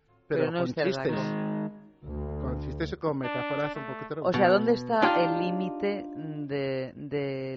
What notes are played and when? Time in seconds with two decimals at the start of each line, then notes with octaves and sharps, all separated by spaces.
1.09 D#3 G#3
2.05 D2
3.24 D4
3.75 A3
4.34 B2
5.02 D4 D#4 F4 G4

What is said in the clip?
pero, Pero no con es cerdaco. chistes. Con chistes y con metáforas un poquito O sea, ¿dónde está el límite de, de